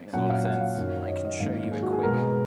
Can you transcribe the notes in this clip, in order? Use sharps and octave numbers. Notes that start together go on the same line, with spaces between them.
A#2 F#3 C#4 F#5
F5
F#5
F5
F#2 D#3 F#3 C#4
C#5
D#5
D#5
G#2 D#3 A#3 C#4 F5
G#4
F#4
G#4
B2 G#3 B3 A#4